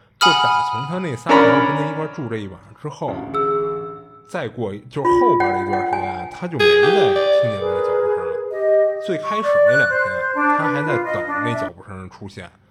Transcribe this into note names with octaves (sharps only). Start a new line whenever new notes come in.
F#5 G#5 B5 D#6 F6
C#4 D4 A#4 A#5 B5
A1 D2
G#4 E6
F4
F#5
F#5
G#5
G#4
G4
D5
G#4 A#4 B4
G4 D#5
C#6
D5
F#6
C5
C5
D4
B4
F4
D#5
D4
E5